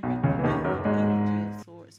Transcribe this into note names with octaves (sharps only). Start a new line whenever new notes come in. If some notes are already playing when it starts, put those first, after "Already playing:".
B1 B2
C#2 C#3
E3
D#2 D#3
F#2 F#3
G#2 G#3